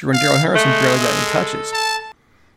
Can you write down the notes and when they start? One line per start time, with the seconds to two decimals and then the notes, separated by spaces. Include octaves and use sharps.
0.13 F5
0.55 G#3 A3
1.00 A4
1.73 A5